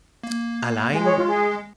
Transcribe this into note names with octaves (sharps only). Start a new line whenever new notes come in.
A#3
G#3 G#4
G#4 C#5
F4
G#4